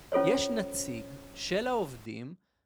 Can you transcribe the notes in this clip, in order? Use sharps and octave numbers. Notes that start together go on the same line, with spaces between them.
C#4 F4 A4 C5 C#5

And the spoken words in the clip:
יש נציג של העובדים